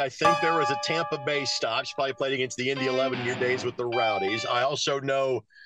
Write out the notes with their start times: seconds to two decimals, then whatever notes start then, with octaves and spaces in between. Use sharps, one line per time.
0.25 D5 G#5 D6
2.77 C4 C5
3.14 G#2 F#3
3.94 G5
4.28 D5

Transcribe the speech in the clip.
I think there was a Tampa Bay stop. You probably played against the Indy 11 in your days with the Rowdies. I also know,